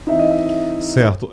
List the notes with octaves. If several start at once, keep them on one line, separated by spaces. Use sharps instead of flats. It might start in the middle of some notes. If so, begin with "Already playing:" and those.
E3 C4 D#4 E5
D#5
E5